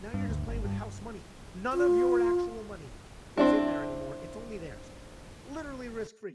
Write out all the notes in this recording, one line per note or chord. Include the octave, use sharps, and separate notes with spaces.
G2
D2
G1
G2
F4
C4 D4 E4